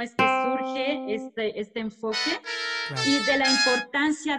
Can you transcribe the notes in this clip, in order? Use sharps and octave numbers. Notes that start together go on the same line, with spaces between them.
C4
A3 A4 B4 D#5 F#5
E4 A4 A#4
A4
D#4 F5 G#5